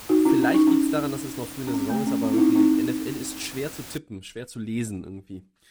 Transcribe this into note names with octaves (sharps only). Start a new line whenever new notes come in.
D#4 F#4
C#4 E4
C#4
D#4
C#4
C#4
C4
A3
C#4
C4
E4
C4 D#4
C4 D#4